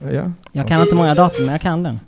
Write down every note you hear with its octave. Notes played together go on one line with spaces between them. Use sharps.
G#4
A#4
C5
A#4